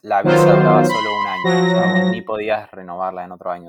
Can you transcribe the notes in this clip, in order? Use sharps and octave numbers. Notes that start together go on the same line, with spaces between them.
D#3 F#3 B3 F4 C5
B5 C6
F3 F#3 A#6